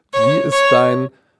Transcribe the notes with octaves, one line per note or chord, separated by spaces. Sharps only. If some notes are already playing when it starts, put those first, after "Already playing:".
C#5
C#5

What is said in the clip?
Wie ist dein